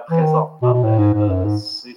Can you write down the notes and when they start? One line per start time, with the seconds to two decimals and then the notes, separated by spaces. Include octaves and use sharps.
0.11 E3
0.22 D#3
0.63 B2
0.73 B2
0.83 A2
0.98 G#2
1.14 G#2
1.30 F#2
1.45 G#2